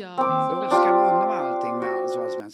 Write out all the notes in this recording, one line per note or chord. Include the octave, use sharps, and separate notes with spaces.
C4 D6
D4 F4 G4
F#4